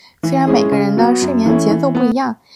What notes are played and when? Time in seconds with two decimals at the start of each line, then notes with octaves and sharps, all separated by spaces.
0.23 E3
0.47 G#3 C#4 E4 G#4
0.72 C#3
0.97 F#3 B3 F#4
1.22 F#2
1.46 E3 A3 C#4 E4
1.71 E3
1.95 B3